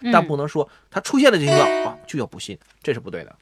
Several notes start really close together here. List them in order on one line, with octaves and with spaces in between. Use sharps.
E4 F#4 D#4